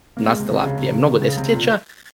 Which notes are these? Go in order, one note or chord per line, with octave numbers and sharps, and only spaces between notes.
A#3
G#3
C3
C3
C#3
C3
C#3
D#3
C#3
C3
A#2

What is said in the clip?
nastala prije mnogo desetljeća,